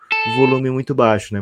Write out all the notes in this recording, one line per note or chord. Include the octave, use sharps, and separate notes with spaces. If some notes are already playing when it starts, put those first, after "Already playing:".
A4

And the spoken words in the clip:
volume muito baixo, né?